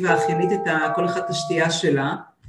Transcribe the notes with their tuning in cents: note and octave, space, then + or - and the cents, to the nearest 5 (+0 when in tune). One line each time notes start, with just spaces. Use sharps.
A#4 -45 G5 +25
F5 -40 C#6 +45